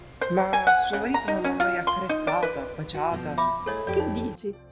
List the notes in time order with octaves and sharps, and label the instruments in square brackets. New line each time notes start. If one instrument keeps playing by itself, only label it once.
[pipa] C5
G#5
F#5
C#3
A#5
D#4
C#4
F4
C6
D#4
D5
B4
[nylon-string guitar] F#4
B2 D3 F3
[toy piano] E5 B5 D6
[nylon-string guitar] A3 E4 G#4 [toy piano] A4 C#5 D#5
[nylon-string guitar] F2 G4 [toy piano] D5
[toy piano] D#4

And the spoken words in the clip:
Ma suo marito non l'ha mai accarezzata, baciata? Che dici?